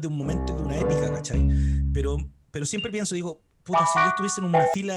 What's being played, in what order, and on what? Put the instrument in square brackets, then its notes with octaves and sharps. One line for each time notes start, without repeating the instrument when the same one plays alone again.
[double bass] C2
B2 D3
[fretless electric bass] C#2
[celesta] F7
E5 G#5 B5 D6
F#5 C#6 D6 F#6 A#6 D7
B4 E5 G5 G#5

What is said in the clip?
de un momento y de una épica, ¿cachai? Pero, pero siempre pienso, digo, puta, si yo estuviese en una fila